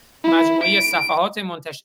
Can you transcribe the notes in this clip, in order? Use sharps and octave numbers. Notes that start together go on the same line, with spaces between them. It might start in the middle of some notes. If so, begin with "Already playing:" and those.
E4
D7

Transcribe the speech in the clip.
مجموعه صفحات منتش...